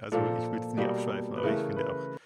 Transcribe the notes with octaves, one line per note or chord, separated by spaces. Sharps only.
A#2 F3 A#3 A4
B2 G3 A#3
B4
C#3 E3 A3 A#4
B4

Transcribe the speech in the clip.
Also ich will jetzt nie abschweifen, aber ich finde auch,